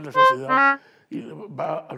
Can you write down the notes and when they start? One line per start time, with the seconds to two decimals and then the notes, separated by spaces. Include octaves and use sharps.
0.16 C5
0.49 C4
0.57 C#4